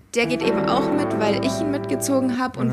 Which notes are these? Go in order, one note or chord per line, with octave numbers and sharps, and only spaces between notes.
E3
G3 C4 F#4 A4
E3
G3 C4 F#4 A4
A2
G3 C4 E4 G4
A2
G3 C4 E4 G4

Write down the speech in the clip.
der geht eben auch mit, weil ich ihn mitgezogen habe und mhm.